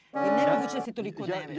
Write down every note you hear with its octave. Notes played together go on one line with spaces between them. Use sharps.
D3 C#4 D5